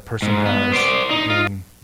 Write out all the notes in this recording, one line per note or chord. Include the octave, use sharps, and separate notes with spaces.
G#2
B3
C5 D5
D#4
F4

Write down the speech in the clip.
person has been